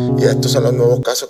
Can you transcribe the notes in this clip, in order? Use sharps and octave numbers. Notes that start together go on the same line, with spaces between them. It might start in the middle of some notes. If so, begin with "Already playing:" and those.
Already playing: B2
C#3